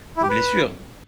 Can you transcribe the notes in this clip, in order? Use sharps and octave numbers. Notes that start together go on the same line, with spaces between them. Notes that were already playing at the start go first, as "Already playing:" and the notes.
E4
G4
B4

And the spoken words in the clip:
blessure.